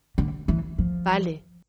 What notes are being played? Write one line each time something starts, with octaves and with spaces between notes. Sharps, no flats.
D3
E3
F3